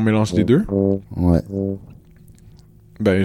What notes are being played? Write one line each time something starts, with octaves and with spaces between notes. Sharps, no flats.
F2
G2
G2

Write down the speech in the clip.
mélange des deux. ouais. Ben,